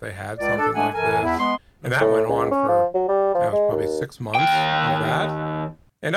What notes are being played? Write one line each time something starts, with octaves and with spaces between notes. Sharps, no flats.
C#2 D5
D4 A4
G#3 A3 D4 A4 F#5 G#5
F#2 E3 A4 A#4 G#5
E2 B3 E4
G#3 B3 C6
A2
C#2
C#4
F3
F#3
G3
F3
G#3
D#2
D#2 G5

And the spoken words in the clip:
they had something like this. And that went on for, that was probably six months of that. And